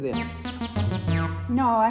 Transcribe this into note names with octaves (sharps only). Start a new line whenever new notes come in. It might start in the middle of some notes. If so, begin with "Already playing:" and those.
E2 A#3
B3
A#3
F#2 G#3
A#2
F#3
G#2
F#2 E3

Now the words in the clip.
them. No, I